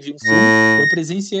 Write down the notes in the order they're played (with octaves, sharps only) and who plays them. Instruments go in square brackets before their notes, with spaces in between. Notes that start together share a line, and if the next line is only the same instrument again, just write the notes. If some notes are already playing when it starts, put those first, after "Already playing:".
[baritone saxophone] A2 [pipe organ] A#6